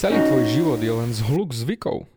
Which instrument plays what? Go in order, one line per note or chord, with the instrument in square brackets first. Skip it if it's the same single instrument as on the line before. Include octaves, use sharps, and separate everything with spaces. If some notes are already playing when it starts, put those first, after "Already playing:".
[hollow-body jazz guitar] C#4 D#4 F#4